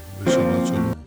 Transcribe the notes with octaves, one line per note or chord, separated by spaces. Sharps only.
A#2 F3 C4
A2